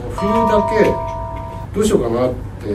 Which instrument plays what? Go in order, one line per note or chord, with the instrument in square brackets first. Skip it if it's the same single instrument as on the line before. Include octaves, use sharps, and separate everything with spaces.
[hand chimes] E5 A#5 B5 D6